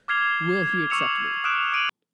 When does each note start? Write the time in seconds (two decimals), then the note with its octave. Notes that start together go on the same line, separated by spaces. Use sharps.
0.08 D6 F6 G#6 C7 F7 G7
0.90 C#6 D6 E6 C#7 E7 F7
1.44 D6 D#6 F6 F#6 D7 E7
1.72 D6 D#6 D7 D#7 F7 F#7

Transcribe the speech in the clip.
Will he accept me?